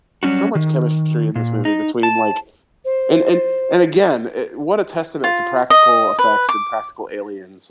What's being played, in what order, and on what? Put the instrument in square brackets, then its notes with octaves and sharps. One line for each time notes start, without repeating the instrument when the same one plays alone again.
[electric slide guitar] F#3 G3 C#4 D#4 F#4
D#3
A#2
D#4
A5
[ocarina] C5
[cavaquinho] F4
D#5
B4
D6